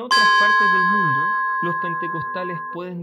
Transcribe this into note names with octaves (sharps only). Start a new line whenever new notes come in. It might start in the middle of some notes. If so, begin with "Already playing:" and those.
C6 G#6